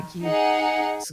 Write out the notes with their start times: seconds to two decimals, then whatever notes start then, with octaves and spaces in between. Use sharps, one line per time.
0.22 D#4 G#4 F#5 C#7